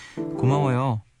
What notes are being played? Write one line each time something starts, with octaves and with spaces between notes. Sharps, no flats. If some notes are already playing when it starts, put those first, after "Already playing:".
D3 E3
G3
G2
E4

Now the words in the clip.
고마워요.